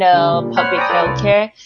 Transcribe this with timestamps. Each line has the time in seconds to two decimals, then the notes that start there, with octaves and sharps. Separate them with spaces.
0.13 D3 G3
0.33 A#2
0.57 C5 C#5 F#5 B5 F6
0.77 D5 G5 G#5 A#5 D#6
0.90 F4 A4 B4 C#5 D5
1.06 C2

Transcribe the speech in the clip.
the public healthcare